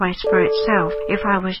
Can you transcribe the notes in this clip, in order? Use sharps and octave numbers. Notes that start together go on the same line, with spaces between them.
A4 D5